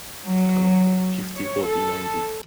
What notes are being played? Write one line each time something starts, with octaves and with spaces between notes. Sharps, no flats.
F#3
C#5
A4